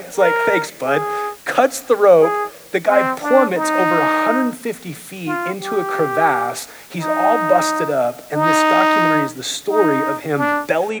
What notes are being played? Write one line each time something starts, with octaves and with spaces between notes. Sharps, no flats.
A#4
G#4
G#4
C4
D4
D#4
F4
G4
D#4
D#4
D#4
D4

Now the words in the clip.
It's like, Thanks, bud. Cuts the rope the guy plummets over 150 feet into a crevasse. He's all busted up. And this documentary is the story of him belly